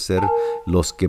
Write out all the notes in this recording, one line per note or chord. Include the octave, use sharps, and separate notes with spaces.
A5
G#5
A#4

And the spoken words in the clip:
ser los que